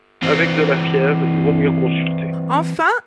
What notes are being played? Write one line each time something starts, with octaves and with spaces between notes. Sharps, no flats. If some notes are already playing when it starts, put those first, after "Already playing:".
E3 C4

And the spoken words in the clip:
Avec de la fièvre, il vaut mieux consulter. Enfin,